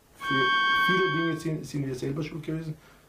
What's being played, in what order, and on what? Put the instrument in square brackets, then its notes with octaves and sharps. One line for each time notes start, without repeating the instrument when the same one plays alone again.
[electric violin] C#6 G6